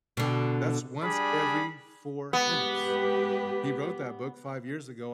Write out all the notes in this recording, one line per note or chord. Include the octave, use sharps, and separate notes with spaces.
B2 D3
G3 D4 G#4 B5
G#3 B3 G4 B4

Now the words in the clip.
That's once every four minutes. He wrote that book five years ago.